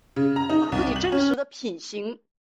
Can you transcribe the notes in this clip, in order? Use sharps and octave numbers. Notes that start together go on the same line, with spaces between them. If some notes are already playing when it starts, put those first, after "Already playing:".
C#3
A#5
D#4
C2
F#7
C#4